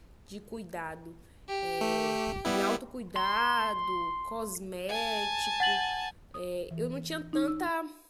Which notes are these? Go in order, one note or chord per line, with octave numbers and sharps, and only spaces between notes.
G4
A3
G3 B3 E4
C6
G#5 A5
F#5 A6 F#7
D#6
E3
G6
D#4
E6